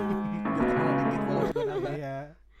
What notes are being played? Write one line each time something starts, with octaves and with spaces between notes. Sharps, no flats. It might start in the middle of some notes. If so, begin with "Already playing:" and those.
Already playing: G#2
A1 A2
B1 B2
C#2 C#3
A3
G#3
F#3
E3